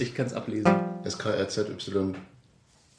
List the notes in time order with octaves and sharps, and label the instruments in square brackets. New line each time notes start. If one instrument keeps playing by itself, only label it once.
[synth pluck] F3 G3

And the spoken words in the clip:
Ich kann es ablesen. SKRZY,